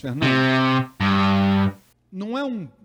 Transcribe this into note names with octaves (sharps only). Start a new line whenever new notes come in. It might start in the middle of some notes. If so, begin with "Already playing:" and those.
C3
G2